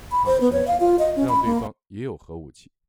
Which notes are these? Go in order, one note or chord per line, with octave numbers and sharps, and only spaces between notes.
B5
C5
B3
C#5
F5
F4
D#5
C#4
B5
A#3